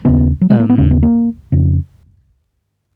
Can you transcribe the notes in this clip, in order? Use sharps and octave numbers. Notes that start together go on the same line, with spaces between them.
D#2 C#3 B3
F#3
G#3
A#3
B3
D#2 C#3 C#4
B3
A#3
F2 C#3